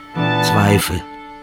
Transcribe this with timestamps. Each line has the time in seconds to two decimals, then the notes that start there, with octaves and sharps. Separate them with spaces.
0.15 A#2 E3 A3 B3 D4 A5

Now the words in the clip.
Zweifel,